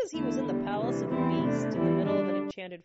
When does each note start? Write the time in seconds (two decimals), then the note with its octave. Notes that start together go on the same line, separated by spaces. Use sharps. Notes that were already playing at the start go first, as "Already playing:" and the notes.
0.15 E2 D3 A3 E4
0.47 E2 D3 G3
0.78 D2 C3 E3 G3
1.10 E2 E3 G3 C4 E4
1.42 C3 A3 D4
1.74 E2 E3 G3 E4
2.05 G2 D3 G3 D4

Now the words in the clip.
as he was in the palace of a beast in the middle of an enchanted